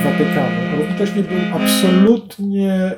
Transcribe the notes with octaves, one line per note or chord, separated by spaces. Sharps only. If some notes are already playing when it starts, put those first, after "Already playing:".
Already playing: F3 G#3
F3 G#3
G#3 C4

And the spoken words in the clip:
Watykanu, a równocześnie był absolutnie